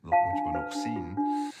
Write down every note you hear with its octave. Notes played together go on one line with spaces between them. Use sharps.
F4 F5 A5
D4
B4
D4
F4
D4